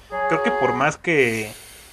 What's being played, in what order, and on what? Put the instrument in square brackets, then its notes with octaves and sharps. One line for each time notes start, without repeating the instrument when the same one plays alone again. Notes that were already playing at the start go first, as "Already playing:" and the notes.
[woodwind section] F#3 G#4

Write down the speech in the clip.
creo que por más que